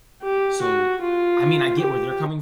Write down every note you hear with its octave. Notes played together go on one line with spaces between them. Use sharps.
G4
F#4
F4
G4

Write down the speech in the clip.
So, I mean, I get where they're coming